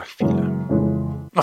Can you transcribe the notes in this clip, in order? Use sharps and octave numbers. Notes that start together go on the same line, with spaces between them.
F#2 C#3 E3 G#3 B3
F2 C#3 E3 G#3